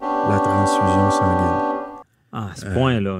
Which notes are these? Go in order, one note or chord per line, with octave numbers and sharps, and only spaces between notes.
B3 C#4 D4 G4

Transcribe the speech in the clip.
la transfusion sanguine. Ah, à ce point-là.